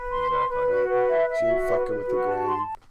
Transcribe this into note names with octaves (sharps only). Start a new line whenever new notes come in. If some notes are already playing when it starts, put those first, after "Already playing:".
Already playing: B4
C6
B4
B4
F#4
B4
E5
E5
F#4
B4
B4
F#4
A5
C6